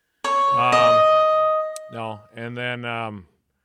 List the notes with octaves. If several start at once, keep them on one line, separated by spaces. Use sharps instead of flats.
C#5
D#5